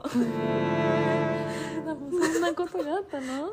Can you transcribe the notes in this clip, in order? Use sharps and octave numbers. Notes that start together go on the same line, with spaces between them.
G#2 D3 F3 A3 E4